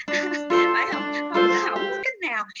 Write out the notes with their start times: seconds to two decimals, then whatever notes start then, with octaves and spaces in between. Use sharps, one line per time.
0.08 D4
0.50 F4 A4 C5
0.92 D4
1.34 F4 A4 C5
1.76 G4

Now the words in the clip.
Phải không? Không dạ. không có cách nào.